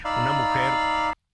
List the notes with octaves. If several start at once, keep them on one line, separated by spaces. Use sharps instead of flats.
D#4 D5 F5 B5 E6